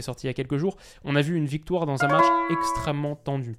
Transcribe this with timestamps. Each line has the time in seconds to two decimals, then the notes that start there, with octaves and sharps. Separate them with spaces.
2.00 F5
2.09 C#5
2.19 E4